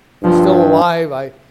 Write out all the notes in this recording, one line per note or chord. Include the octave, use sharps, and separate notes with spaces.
G2 F3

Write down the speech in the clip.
If he's still alive, I,